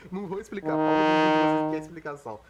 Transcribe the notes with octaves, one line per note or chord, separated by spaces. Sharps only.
D#3